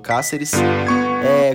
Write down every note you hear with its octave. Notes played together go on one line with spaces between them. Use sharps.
B6
G2 D3 B3 F4
B3 C#6 G#6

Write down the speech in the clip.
Cáceres. É,